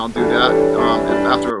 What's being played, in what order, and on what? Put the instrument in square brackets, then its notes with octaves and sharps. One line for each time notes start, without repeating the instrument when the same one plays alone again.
[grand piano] E3 G3 D4 [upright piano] F#4 A4
[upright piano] G4 B4
[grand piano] E3 G3 D4 [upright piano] A4 C#5
[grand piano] E3 G3 D4 [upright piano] C#5 E5
[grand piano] E3 G3 D4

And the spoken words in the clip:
I'll do that um, after.